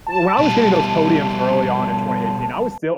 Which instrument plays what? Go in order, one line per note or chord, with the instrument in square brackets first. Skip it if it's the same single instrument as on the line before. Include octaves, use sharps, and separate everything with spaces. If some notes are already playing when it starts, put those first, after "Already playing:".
[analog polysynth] A5
[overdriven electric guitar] B2 G3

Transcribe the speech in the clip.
when I was getting those podiums early on in 2018, I was still